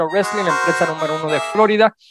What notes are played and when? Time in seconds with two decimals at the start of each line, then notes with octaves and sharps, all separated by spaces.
0.09 A#5
0.22 G#3 F#4
0.48 F#4 A#4 C5
0.97 D#4
1.28 A#3 G#4 E5
1.52 G#4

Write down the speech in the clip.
of Wrestling, la empresa número uno de Florida,